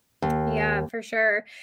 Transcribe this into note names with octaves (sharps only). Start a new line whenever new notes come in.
D#2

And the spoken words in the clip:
Yeah, for sure.